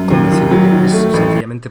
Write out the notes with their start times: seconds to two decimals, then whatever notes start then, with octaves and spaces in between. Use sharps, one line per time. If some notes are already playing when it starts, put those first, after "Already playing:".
Already playing: F#2
0.10 D#2
0.32 D#2
0.51 F#3
0.72 D#3
0.92 A3
1.14 A1